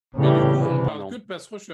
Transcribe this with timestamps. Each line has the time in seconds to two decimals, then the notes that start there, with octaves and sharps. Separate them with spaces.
0.15 A2 C#3 E3 G3
0.56 C3 E3